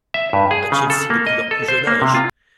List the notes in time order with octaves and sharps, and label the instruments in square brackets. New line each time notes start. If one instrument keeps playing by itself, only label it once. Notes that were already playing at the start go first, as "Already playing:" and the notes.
[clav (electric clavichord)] E5
G2
G#4
C#3
A4
A#3
D#5
A4
C5
A#3
C3
F4